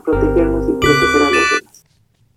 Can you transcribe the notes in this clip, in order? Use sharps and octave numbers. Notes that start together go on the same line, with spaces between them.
G1 C4 G4 A#4
A#2 C#3 D6 F#6 B6 F#7
D#2 F#6
A6 D#7 E7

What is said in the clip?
protegernos y proteger a los demás.